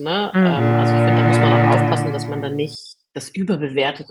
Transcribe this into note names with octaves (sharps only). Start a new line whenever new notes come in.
A#2 D3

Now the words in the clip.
Ne? Mhm. Ähm, also ich finde, da muss man auch aufpassen, dass man dann nicht das überbewertet